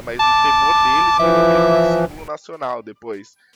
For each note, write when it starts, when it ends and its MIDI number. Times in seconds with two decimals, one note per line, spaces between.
0.20 1.18 81
0.20 1.75 86
1.19 2.05 52
1.19 2.05 53
1.19 2.01 76